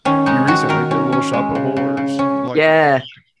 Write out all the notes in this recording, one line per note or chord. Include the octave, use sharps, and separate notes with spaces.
D#3 C#4
G#3 D#4
D#3 F#4
D#3 A#4
C#4
C#4
G#3
C#3
C#3
C#3
C#4